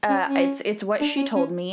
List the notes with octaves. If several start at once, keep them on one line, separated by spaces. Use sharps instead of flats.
C#4
C#4
D4
C#4
C#4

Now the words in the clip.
Uh, it's, it's what she told me.